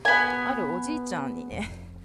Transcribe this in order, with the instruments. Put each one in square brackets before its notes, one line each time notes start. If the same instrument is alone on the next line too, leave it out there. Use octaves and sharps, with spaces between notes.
[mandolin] B3 G#5